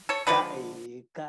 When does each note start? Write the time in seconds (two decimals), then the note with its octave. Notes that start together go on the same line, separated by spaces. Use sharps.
0.09 A4 C#5
0.27 D3 F3 G#3 B4 D5